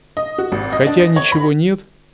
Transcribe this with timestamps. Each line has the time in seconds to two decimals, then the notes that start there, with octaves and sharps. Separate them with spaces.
0.17 D#5
0.38 F#4
0.52 G#1
0.73 D#5
0.87 D4
1.00 A#6
1.16 C#5
1.32 B5